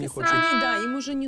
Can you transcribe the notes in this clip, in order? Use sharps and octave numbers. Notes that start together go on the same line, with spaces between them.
E4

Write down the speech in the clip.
просто, хочуть. они, да, им уже не